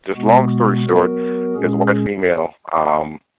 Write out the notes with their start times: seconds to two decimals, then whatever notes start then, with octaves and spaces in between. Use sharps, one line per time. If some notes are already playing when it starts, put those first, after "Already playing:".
0.15 B2 G#3 B3 F#4
0.85 F#3 B3 F#4 A#4
1.55 A#2 G#3 C#4 G#4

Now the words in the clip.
Just long story short, this white female um,